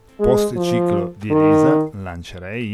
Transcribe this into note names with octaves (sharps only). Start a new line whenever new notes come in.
G#3
F3
D#3